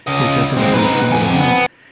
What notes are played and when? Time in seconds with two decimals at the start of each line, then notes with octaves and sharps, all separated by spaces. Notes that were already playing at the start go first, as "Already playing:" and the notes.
0.07 C#3 D#5
0.57 G#3 C4
0.74 D#4 B4
1.11 F2 G#5
1.40 B3